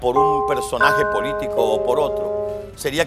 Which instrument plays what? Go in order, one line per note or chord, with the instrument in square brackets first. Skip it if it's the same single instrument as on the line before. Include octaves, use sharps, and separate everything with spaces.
[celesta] G#4 G5 C6
[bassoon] G#3 [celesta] C6 F#6 G6
[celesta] G4 C#5